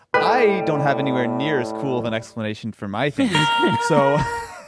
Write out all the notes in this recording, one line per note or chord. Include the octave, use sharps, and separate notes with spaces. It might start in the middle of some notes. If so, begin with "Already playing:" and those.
A2 G3 A4 B4 D#5 G5
A#4